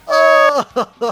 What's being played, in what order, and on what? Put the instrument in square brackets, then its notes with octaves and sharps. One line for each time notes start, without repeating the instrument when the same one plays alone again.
[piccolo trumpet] C#5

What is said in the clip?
Ah,